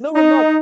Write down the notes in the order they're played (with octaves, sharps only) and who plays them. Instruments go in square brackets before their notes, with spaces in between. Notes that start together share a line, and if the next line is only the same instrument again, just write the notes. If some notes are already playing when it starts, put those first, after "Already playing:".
[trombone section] D#4